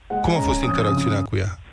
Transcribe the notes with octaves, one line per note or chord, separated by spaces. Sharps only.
G#3 F#5
G#5
C#4 A#5
G#5
F2 D#6
D#6
C#3
D#6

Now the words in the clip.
Cum a fost interacțiunea cu ea?